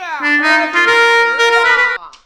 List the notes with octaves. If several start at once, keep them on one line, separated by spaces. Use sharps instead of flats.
D4
D#4
F4
A#4
A#4
A#4
B4
B4